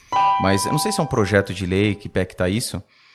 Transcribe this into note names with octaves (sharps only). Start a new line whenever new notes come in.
G5 B5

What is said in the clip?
mas eu não sei se é um projeto de lei que pecta isso,